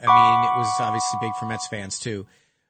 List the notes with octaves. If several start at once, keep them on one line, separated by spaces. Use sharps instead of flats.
F#5 B5 C#6 D6